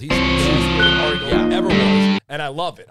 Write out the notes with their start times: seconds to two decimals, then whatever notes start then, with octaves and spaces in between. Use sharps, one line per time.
0.11 C2 E3 F3 C4 C#5
0.80 F#6 G7
1.32 F3 A#3 D#4
1.70 G2 D3 G3 A3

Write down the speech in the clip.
He's nastier than Ari Gold yeah. ever was, and I love it.